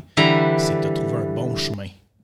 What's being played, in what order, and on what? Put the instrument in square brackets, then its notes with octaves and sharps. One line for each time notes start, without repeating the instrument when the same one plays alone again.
[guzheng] D3 E3 G3 E4 A#5